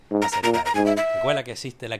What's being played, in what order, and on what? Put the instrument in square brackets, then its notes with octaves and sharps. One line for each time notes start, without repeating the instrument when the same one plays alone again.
[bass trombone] G#2
[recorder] A#5
A#5
[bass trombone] A#2 [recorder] A#5
[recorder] A#5
A#5
[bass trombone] G#2 [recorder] G#5
[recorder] E5
E5